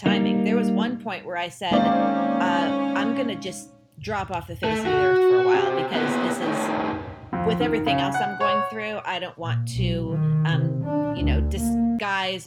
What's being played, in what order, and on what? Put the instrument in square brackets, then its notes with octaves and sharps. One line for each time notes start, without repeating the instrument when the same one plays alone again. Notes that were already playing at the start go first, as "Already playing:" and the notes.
[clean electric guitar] G3 A#3 D#4
[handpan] G#3 D#4 F5 [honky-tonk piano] A#3 C4 D5 [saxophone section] C#4
[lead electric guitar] A3
F#4
C3
D#2 B3
A2 D#3
[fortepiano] F2
D#3
C#3
F#5
C#5
[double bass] A#2
B1
D#3
C3
D4
D2
A#3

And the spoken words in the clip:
timing. There was one point where I said, uh, "I'm gonna just drop off the face of the earth for a while because this is." With everything else I'm going through, I don't want to, um, you know, disguise